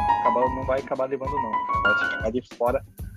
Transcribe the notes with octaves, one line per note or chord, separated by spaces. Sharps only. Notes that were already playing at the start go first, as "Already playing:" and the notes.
Already playing: G#5 B5
A#5
B5
A#5
B5
A#5
B5
C#6
F6
F#6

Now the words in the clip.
acaba, não vai acabar levando, não, cara. Vai ficar de fora,